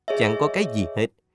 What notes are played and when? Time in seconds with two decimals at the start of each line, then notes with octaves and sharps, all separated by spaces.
0.08 G#4 C#5 D#5 E5